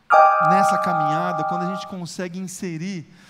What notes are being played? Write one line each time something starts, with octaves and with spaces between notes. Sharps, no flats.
D#5 G5 G#5 D6 D#6 F6